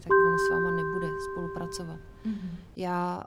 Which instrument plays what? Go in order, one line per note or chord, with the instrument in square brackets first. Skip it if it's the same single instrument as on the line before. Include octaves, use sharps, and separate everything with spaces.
[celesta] G4 C6 G6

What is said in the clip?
tak ono s váma nebude spolupracovat. Mm-hmm. Já